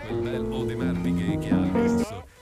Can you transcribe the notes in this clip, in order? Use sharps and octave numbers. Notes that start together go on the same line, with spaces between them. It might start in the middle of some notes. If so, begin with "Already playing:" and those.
A#2
A3
A#2
F2
F2
D#3
F#2
A#3